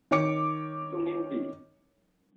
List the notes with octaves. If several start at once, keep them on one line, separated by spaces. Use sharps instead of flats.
D#3 C#5 D6 C#7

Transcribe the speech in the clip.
itu mimpi.